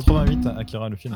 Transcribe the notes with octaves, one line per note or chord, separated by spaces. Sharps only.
D#4
F#3
B3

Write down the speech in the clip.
88, Akira, le film.